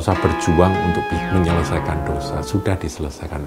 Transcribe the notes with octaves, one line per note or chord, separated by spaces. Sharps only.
F3 E4 G#5
A3 G#4
B1 F3
A2 C#3 F3
A4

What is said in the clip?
usah berjuang untuk menyelesaikan dosa. Sudah diselesaikan